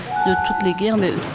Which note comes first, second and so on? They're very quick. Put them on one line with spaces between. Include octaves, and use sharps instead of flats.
F#5 G#5 F#6 A5